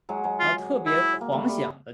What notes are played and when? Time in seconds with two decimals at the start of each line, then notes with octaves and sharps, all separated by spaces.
0.09 F#3 G#3
0.24 F#3 G#3
0.40 F4
0.86 E4
1.21 A#3
1.32 G3 A3
1.48 G3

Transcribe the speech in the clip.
然后特别狂想的。